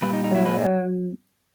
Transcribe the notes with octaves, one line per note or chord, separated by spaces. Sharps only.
A#2 G3 B4
D#4
D#4
E4
A#2 G#3 B4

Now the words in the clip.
Um,